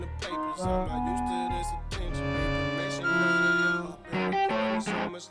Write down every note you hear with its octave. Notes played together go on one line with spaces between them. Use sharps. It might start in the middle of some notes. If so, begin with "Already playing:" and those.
D#4 C6
F#3 C#5
B3 G#5
C#3 D5
F3 E4 F6
F#2 F#3
G4
A3 C#5
F2 G#3